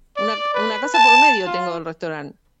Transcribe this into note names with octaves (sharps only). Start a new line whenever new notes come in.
D5
B4
A5
F4